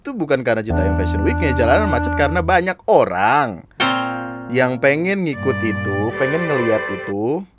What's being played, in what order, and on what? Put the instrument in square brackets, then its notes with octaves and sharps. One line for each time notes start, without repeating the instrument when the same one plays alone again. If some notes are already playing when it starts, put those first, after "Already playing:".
[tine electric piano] E2 [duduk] D4
[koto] A#2 C4 F4 C5 C#5 G5
[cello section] G2 A#2 D5
G4 A4 B4 C5 D5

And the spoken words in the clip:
tuh bukan karena Citayam Fashion Week-nya, jalanan macet karena banyak orang yang pengen ngikut itu, pengen ngeliat itu,